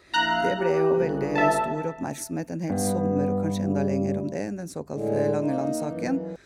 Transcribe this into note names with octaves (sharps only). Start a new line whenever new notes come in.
A#1 E4 F5 A#5 F#6
G4
G1 C#3
E5 A5
G2 B3
G3
A2 D3 G#3
A#3 D#4
F#2 E3